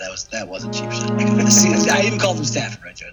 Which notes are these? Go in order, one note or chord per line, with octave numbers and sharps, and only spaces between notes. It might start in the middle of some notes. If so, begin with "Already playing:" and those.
A#2 G#3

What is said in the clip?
That was that was a cheap shot. I'll give it. See, I even called him Stafford right there.